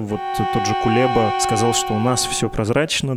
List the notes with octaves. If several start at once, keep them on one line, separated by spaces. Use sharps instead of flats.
F#4 G5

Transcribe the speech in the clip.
вот тот же Кулеба сказал, что у нас все прозрачно